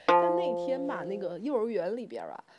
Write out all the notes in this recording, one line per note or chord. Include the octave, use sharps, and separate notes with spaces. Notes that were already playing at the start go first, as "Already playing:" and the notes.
F3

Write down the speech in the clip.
但那天吧，那个幼儿园里边啊，